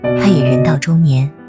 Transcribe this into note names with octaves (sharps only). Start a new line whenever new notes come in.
B2 D5
D5
B2 D#5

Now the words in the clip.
他也人到中年，